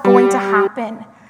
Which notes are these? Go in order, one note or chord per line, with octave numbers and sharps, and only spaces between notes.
G3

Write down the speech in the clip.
going to happen.